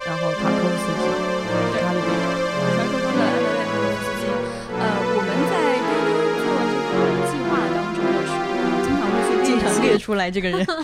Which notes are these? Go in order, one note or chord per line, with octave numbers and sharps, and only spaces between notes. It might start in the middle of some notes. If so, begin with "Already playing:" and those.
Already playing: C5 D5
F3 G#3 C4
F#3 A3 D4
A2 F3 A#3 D#4
F3 A3 C#4 E4 C5 D5
C3 F3 G#3
A2 E3 G3 B3 D4 B4 C#5
A2 E3 G#3
A#2 G3 A#3
B2 F#3 A#3 D4 A4 B4
C3 F3 A#3 C#4
E3 A3 C#4 E4 G#4 A#4
D3 F#3 A#3 D#4
C#3 F#3 A#3 C#4 E4 F4
E3 G3 B3 E4
D#3 G3 C4 E4 F4 G4
F#3 B3 E4
A#2 G3 A#3 C#4 F#4 G#4
E3 A3 C4 D#4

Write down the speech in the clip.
然后塔科夫斯基是他的电影，传说中的安德烈·塔可夫斯基，呃，我们在丢丢做这个计划当中的时候啊，经常会去 列经，常列出来这个人，